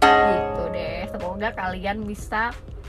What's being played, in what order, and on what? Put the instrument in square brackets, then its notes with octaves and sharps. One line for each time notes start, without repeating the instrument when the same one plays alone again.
[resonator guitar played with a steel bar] G#2 C#4 G#4 D#5 F#5 A5